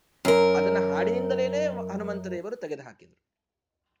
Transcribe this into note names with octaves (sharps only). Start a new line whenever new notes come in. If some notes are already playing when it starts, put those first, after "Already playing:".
F#2 A#4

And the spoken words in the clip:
ಅದನ್ನ ಹಾಡಿನಿಂದಲೇನೆ ಹನುಮಂತ ದೇವರು ತೆಗೆದು ಹಾಕಿದ್ರು